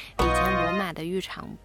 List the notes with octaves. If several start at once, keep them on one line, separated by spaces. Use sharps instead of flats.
B1 B3 D#4 F4 D#5 C#6